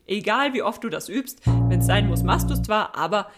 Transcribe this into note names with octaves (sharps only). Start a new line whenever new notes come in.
A#1 A#2 C#4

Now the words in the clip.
Egal wie oft du das übst, wenn es sein muss, machst du es zwar, aber